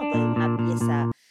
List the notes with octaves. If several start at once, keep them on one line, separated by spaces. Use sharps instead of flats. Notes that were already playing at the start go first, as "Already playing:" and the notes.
Already playing: D4
A#2
A#2
A#2
A#2